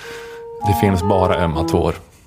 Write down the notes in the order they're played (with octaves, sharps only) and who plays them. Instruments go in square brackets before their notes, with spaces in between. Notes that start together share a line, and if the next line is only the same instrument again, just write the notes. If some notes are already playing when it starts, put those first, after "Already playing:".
[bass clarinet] A#4
[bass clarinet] A#3 [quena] G#5
[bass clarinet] G#4 [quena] A5
[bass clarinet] E3 [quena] E4